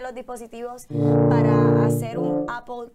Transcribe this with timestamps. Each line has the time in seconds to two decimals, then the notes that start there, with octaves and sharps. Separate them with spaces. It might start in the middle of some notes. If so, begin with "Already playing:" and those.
0.92 A#2 D3
2.13 D3 F3